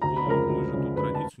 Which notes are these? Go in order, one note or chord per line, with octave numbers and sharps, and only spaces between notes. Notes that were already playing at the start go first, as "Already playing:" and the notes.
D2 A#5
B5
C#3 F3 G#3 A#4 A#5
D2
C#3 F3 G#3
D2 B4 B5
A5